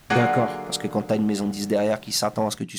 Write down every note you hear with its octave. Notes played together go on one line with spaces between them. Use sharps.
D3 F#3 A#3 F4 G#4 F#5